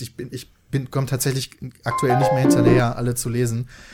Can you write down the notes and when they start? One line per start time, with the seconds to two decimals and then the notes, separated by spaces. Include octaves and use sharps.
1.91 C6
2.09 D#5 F#5 G5
2.21 C5 G#5
2.44 F3 D4
2.66 F#3 D#4 F4